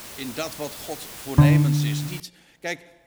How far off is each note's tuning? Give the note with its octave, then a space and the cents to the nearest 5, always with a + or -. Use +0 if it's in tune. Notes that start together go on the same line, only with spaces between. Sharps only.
D3 +0